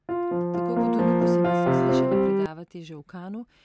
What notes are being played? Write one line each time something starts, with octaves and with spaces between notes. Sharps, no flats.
F4
F3
F4
A#3
F3
F3
F4
C3
C4
G3